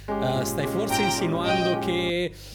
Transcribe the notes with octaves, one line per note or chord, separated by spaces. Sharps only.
G#3 C#4 G4
A#2
G#3 C#4 G4
A#2 G5 A#5
G#3 C#4 G4
A#2 D#5 G5
G#3 C#4 G4